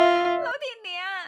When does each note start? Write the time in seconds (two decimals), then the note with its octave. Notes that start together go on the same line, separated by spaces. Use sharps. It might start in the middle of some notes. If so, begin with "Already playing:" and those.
Already playing: F4 E5